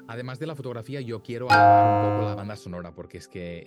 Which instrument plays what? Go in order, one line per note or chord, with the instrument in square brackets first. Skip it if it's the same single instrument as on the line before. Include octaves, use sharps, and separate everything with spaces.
[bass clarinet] G#2 [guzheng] A#3 A#5 [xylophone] G#5 F6 G6